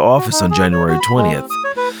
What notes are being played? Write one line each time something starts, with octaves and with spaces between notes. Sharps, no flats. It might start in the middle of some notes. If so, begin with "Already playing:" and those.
F#4
D#4
G#4
C#5
F#4
B5
G#3
C4
D#6
C#5
B4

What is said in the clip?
office on January 20th.